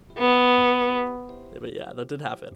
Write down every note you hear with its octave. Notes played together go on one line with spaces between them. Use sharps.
B3